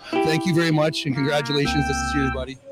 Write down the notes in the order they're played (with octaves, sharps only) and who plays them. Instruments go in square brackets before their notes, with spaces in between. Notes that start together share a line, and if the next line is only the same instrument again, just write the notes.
[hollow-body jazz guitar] E4 G4
[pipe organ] A#3
[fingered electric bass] C#2 A#3 C4 [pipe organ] G5 E6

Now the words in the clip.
Thank you very much and congratulations. This is yours, buddy.